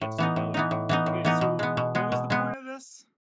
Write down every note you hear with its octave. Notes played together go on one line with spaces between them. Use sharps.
A2
E3 B3 D#4
A2
E3 B3 D#4
A2
E3 B3 D#4
A2
E3 B3 D#4
B2
G#3 B3
B2
G#3 B3
B2
G#3 B3